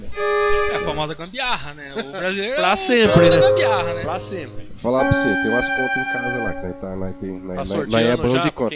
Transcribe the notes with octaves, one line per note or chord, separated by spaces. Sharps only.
G#4 D5
G#2 B2 C4 D#4 F4 E5
C#4 G5